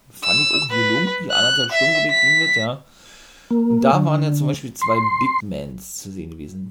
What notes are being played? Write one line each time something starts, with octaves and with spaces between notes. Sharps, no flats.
E6
B4
F#6
E5
B6
A#3
D3
C6